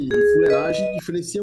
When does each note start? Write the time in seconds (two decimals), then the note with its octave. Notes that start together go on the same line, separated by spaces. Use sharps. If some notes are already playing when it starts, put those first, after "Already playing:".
0.11 G#4
0.50 B4 D#5
0.83 D#5